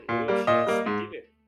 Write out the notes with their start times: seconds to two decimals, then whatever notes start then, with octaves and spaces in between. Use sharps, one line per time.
0.09 A#2
0.28 G3 A#3
0.47 A#2 D#5
0.67 G3 A#3
0.86 G#2